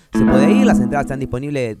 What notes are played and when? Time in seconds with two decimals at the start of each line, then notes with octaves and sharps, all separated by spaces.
0.15 A2
0.27 G#2 B3 E4 B4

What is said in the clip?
Se puede ir, las entradas están disponibles.